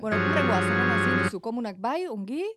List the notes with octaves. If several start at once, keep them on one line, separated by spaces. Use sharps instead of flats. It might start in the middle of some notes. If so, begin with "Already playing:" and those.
G2 F3 F#3 G#4 C#5